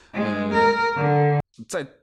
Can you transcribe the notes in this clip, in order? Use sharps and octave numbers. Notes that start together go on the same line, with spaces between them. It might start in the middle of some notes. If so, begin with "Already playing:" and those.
G#3
A#4
D3